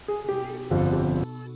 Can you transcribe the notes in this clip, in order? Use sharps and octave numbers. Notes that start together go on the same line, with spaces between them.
G#4
G4
G1 F2 D3 F3 F4
G4